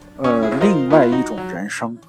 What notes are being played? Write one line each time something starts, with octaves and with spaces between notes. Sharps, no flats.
C#4 C#6
E4 G#4
F4 A#4 C5 D#5
B3 E4 F4
D#4 F#4
F#3